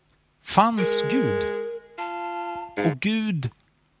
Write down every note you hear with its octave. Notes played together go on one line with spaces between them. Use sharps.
G#3 A#4
F4 A5
G#2 F5